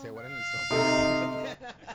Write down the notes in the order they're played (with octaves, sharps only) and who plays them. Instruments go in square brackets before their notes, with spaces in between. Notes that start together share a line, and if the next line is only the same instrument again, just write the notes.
[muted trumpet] F5
[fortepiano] C3 A4 [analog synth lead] D#4